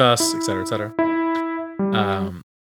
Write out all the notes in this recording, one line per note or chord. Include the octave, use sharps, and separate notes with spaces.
E4
E4
G3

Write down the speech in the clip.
us, et cetera, et cetera. Um,